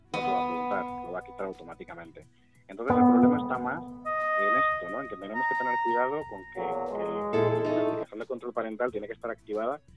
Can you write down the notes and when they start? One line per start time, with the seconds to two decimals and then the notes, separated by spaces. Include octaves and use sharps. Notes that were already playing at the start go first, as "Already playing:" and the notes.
0.14 B3
2.90 B3
4.06 D#5
5.35 A#5
6.56 E2 A#2 F#3
6.90 G#3
7.33 A#2 E4 A4
7.65 A3 D#4 A4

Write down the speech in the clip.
No te lo va a preguntar, lo va a quitar automáticamente. Entonces el problema está más en esto, ¿no? En que tenemos que tener cuidado con que la aplicación de control parental tiene que estar activada